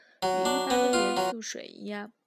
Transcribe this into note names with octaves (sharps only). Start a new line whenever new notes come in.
F#3
D4
B3
F4
F#3